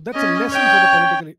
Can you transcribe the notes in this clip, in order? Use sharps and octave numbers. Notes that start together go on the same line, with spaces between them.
C#4 D#5
C#5 G5